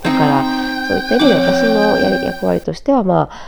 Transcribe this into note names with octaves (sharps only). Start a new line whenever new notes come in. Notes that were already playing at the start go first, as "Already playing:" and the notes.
C4 D#4 G5
F3 C4 C#5 F#5 D6